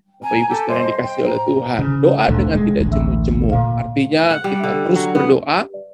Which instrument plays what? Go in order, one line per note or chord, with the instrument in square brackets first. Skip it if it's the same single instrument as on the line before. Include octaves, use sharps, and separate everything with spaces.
[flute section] G#5 A#5
G4 A4
C5 D#5 C6
G5
A#5
[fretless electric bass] C#3
D2 A#2 D3 A3
E1 G#3
E1 A1 D2
A#2
[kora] F#5
G3
D3
F#3
B3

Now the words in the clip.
Bapak Ibu saudara yang dikasih oleh Tuhan. Doa dengan tidak jemu-jemu. Artinya kita terus berdoa